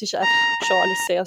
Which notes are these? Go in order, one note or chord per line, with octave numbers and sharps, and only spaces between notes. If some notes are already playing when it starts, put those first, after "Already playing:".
A#5
A#5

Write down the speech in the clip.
ist einfach schon alles sehr,